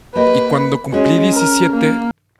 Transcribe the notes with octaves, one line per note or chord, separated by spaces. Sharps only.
A#3 G4 B4 D#5
G#3 C#4 F#4
A#4
A#3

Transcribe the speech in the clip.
Y cuando cumplí 17